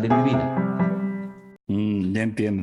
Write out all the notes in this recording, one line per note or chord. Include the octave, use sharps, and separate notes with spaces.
C3 G#4
C3
G3
G3